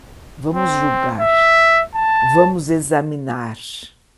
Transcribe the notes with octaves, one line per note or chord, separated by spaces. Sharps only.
C4
E5
A5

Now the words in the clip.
Vamos julgar, vamos examinar.